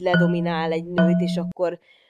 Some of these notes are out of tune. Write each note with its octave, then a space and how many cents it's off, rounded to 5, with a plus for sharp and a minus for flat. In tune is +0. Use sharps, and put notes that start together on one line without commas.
F3 -15
F3 +25